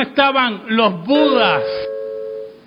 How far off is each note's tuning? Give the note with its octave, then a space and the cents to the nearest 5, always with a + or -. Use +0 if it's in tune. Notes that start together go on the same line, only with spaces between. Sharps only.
A4 +0 C#5 -30